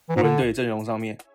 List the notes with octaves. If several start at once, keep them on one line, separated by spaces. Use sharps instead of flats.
E3
G#2
D3